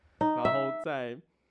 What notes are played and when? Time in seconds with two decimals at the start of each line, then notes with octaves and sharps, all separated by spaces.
0.21 D#4
0.45 E5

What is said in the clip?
然后在。